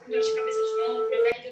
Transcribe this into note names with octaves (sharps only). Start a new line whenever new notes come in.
A4
C5
A#4